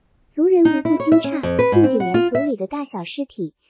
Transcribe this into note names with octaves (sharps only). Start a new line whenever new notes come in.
D#4
E4
C#5
E5
C#4
F2
B4
G#2
C4
F#5
F4
E5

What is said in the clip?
族人无不惊诧，近几年族里的大小事体